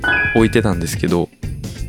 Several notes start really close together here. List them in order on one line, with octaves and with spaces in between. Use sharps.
F#6 G#6 D#7 D7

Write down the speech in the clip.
置いてたんですけど、